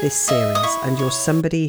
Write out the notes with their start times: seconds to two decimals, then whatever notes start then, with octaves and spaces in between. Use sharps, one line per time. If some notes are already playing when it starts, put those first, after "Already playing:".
Already playing: G#4
0.28 D#5 E5
0.55 D#6
0.63 E4 C#6
0.99 C#5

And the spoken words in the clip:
this series and you're somebody